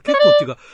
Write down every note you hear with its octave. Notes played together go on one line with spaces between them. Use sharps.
D5
C#5
D5